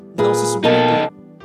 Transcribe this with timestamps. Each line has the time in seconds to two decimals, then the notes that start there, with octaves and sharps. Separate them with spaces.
0.18 A#2 G#4 B4
0.64 B2 A#3 D#4 A4 A5